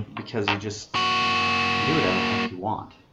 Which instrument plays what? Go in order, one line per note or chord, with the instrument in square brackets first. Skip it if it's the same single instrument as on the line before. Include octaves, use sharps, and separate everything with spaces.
[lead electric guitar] A#3 F#4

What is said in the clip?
because you just can do whatever the heck you want.